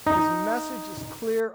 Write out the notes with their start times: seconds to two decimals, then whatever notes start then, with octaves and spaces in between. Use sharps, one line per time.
0.06 D#4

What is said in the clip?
His message is clear.